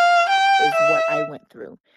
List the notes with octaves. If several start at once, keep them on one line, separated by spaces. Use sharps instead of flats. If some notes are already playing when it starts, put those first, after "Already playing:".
Already playing: F5
G5
E5